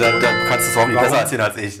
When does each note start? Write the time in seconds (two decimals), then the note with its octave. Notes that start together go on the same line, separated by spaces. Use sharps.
0.03 A#2 F5 E6 C7
0.23 F3 A6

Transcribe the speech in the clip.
Da, da, da kannst du es auch nicht besser erzählen als ich.